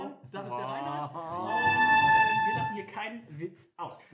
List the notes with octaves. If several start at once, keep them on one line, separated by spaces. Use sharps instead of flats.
A5